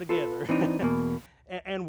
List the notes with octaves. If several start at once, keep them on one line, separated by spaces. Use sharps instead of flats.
F4 A4 B4
E3 C4 D4 D#4
E2 B2 A#3